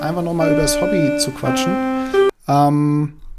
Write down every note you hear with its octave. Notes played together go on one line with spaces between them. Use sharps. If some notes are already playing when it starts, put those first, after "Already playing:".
Already playing: D4
D4
C4
G4